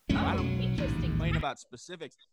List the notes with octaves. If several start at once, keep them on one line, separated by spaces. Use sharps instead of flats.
F2 G#3 A3 C#4
B1 F#3
A1 D#2 G#2